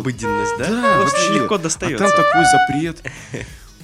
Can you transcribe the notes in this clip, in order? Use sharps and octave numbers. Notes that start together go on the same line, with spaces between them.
A#4
C#5
D5
D5
F#5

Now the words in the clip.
Обыденность, да? Да, Ну, вообще. Легко А достается. там такой запрет.